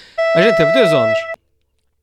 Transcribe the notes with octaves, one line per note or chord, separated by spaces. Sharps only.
E5